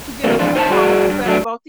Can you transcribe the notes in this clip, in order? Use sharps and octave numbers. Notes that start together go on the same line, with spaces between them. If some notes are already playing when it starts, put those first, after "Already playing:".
C3 E3 F#3 A3 A#3 D4
F2 G#2 E3 F3 D4 F4
D#4 C5 C#5 F#5 A5
G3 E4 F#4 G#4 D5 F#5
G2
F#3 A3 D4